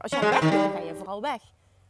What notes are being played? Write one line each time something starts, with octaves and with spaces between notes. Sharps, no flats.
C#4
G#3
C4
D#3
G3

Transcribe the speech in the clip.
Als jij weg wil, ga je vooral weg.